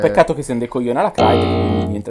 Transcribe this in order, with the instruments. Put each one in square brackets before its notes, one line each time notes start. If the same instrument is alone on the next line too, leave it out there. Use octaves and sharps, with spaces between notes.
[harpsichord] A#1 [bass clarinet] F#2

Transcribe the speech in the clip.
peccato che si indecogliona la Crytek, quindi niente.